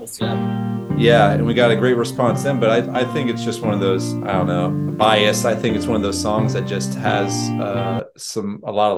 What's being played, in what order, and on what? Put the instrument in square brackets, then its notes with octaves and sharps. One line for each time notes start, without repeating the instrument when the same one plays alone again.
[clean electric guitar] A#2 G3 A#3 G4
F2 D3 G3 C4
C2 C3 G3
C2 C3 F3 C4 G4
A#2 A#3 F4
A#2 F3 D4
G2 D3 F3
A#2 G3 C4 F4
F2 F3 D4
C2 C3 G3
A#2 A#3 D4 G4
A#2 A#3 G4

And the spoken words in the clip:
Yeah. Yeah and we got a great response then but i i think it's just one of those i don't know bias. I think it's one of those songs that just has uh some a lot of